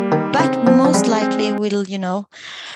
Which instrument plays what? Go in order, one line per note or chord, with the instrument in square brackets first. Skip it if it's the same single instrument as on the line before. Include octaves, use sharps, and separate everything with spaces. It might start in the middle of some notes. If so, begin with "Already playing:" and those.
Already playing: [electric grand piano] G3 A#3
[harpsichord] D#3 [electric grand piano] D#4
[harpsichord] C#3 [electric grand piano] C4
[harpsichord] F3 [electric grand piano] C4
[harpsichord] F3
[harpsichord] G3 [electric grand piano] G#3
[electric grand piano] C4